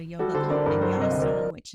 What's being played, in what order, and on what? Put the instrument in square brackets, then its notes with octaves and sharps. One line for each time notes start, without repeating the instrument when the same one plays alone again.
[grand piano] G3 [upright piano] F#4 A4
[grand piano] D3 [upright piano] A4 C5
[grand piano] D4 [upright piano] A#4 D5
[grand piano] G2 [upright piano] A#4 D5
[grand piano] F#3 [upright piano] A4 C5
[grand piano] C3 [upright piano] C5 D#5
[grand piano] D2
[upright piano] A#4 D5